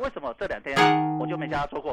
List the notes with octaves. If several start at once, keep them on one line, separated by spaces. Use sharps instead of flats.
D#3 G#4 A#4 D5 F#5 A5